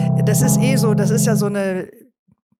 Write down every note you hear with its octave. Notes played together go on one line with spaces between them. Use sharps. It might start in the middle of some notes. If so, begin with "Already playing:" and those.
Already playing: C3 E3 G3
C#3 E3 G#3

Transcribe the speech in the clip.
das ist eh so, das ist ja so eine